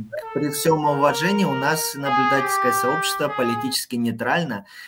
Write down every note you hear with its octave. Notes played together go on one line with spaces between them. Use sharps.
A4
A#4
G#4
G4
G#4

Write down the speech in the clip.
при всем уважении, у нас наблюдательское сообщество политически нейтрально,